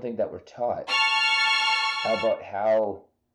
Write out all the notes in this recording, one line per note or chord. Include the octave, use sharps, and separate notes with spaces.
A5 C#6 F6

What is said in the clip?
think that we're taught about how